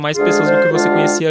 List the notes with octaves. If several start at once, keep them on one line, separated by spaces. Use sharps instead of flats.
D2 D3 G#3 D4 F4 G#4
C5
D2 D3 G#3 D4 F4
G4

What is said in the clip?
mais pessoas do que você conhecia